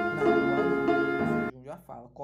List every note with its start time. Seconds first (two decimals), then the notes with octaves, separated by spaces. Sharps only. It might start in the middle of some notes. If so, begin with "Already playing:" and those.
Already playing: G#2 G#3 F4
0.21 G#4
0.25 D#2 C#3 G#3 F4
0.57 G#4
0.88 F4
1.19 D#2 D#3 G#3